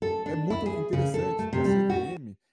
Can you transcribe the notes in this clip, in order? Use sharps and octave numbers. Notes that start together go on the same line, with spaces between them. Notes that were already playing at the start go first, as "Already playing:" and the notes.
A4
D4
E4
G#4
C#3
A4
A3
C3
G3
F#4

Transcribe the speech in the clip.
é muito interessante que a CVM